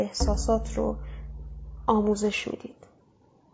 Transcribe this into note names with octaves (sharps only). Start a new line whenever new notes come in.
A1 D2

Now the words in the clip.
احساسات رو آموزش می‌دید.